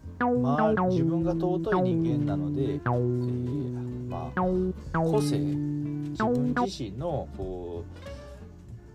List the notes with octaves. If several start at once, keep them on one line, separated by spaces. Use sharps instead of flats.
B3
A3
F#3
E3
F#3
E3
D3
B2
D3
B2
F#3
E3
D3
A3
B3
B3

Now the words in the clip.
まあ自分が尊い人間なので、えー、まあ個性自分自身のこう